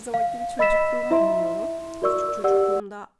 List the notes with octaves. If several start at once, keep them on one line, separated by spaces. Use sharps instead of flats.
F5
D#5 B5 E6 B6 E7
E4 E5 C6
F#4 A#4 D5 C#6 E6
G4 D5 F#5 E6